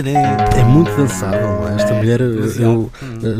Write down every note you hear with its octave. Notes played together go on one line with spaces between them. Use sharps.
F#5
G#2
G#2 F#5
G#2
F#2
G#2 D#5
D#5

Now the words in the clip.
É muito dançável, não é? Esta mulher, eu hum.